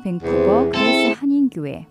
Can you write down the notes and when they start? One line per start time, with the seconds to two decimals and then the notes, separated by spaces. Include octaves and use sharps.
0.23 E2 C3
0.74 C4 E4 G#4 A4